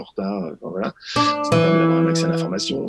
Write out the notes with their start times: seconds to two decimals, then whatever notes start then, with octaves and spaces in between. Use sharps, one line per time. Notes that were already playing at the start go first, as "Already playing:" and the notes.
1.16 D4
1.52 E3